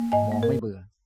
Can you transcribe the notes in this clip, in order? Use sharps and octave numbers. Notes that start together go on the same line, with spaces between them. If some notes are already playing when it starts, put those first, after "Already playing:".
Already playing: A#3
G#2 D#5 G#5
A#3
A#4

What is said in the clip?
มองไม่เบื่อ